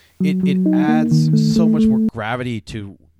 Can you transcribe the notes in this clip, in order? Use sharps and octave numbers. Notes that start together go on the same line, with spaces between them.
F#3
F#3
D#4
A#3
D#3
A3
A3
A3